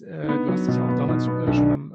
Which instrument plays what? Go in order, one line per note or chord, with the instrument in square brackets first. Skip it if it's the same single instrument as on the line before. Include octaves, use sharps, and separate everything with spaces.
[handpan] D#4
[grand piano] B3 [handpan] D4
[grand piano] F#3
B2
B3
[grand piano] B2 [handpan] D#4
[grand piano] B3
[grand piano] B1 [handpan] D4
[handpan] D4